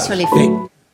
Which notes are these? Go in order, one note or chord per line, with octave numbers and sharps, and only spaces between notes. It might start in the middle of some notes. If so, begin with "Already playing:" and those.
A5
A2 F#3 A3 B4 B5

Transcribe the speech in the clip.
sur les faits.